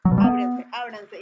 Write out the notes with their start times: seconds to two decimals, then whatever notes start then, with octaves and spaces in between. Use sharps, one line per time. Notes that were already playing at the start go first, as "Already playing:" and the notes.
0.05 F#3
0.12 B2
0.18 G3
0.24 B3